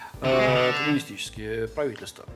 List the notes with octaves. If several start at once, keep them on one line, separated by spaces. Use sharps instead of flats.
D3
F#4
G#3
C#3
D3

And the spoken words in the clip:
э, коммунистические правительства.